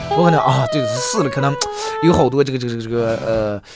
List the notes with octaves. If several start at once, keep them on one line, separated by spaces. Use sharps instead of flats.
G#4
E5
D#5
B4
C#5
B4
G#4
A4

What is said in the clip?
我可能啊，对，是了，可能有好多这个这个这个呃